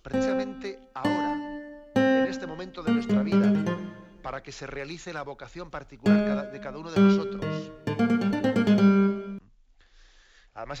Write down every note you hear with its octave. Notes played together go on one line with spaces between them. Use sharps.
C4
D4
C4
A#3
G#3
G3
G#3
D#3
F3
G#3
G3
D#3
D3
A#3
A#3
G3
D4
C4
A#3
G#3
G3